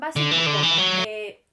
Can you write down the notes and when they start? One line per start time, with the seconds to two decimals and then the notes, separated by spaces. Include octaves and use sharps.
0.16 D3
0.31 E3
0.46 D3
0.63 E3
0.78 F#3